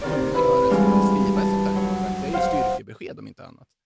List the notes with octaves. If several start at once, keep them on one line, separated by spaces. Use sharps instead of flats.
C3 D#3 D5
E4 B4
E3 G3 G#3 D4 F4 F#4
A5
F#3
C5 F5 F#5